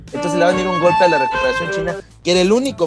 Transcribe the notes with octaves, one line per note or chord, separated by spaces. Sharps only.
D4
C#5
A5
C5
G3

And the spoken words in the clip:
Entonces le va a venir un golpe a la recuperación china, que era el único